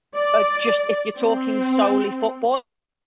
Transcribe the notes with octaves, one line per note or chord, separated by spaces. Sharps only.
D5
C4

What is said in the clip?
uh, just if you're talking solely football,